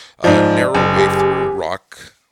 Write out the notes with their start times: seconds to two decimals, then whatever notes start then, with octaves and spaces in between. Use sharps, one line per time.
0.24 G#2 F3 D5
0.75 F#1
0.97 G4 G#5